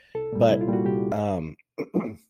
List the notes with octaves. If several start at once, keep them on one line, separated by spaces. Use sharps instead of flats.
C2 A4
A#2 G3
C2 E4
F4
A#2 G3 F#4
C2 G4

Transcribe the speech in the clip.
but um,